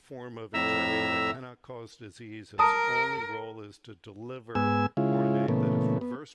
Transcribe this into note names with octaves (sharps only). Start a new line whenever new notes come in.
F2 A2 E5 A#5 E6
A#4 A5 A#5 D#6
G#2 B3 G#5 E6
C#3 G#3 E4 F4
A#2 C#3 E3 A3 B3
B3